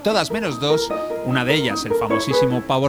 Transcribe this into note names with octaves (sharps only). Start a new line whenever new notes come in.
D#4 E5
A#4
D#4
A#4
D#4 D#5
A#4
D#4
A#4
D#4
A#4
E4 C#5
G#4 B4
E4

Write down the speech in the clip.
todas menos dos, una de ellas, el famosísimo Pavo